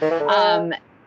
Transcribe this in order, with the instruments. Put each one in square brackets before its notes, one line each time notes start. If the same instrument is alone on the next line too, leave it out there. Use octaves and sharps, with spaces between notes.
[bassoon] D#3
E3
D3
G#3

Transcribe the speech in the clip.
Um,